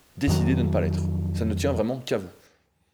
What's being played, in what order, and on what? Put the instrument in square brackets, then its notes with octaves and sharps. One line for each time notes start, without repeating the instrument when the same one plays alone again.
[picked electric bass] F2 D#3 F#3